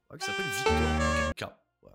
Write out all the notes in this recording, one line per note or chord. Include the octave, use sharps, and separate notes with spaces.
G4 G5
D#2 A4
C#5 D5